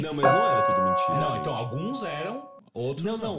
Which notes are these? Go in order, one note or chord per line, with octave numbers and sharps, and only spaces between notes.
C#5 F#5